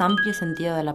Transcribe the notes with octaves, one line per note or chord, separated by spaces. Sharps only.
D#6
G7
G#6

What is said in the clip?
amplio sentido de la